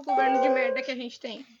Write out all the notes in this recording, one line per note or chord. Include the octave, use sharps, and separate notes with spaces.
G5
G#4
B4
C5
C#5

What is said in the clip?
o governo de merda que a gente tem.